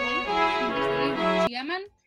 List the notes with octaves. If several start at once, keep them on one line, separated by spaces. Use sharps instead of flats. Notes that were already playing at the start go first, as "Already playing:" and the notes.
Already playing: B3 C#5
F#3 E4 G#4
C#3 E3 C#4
F#3 E4 G#4 E5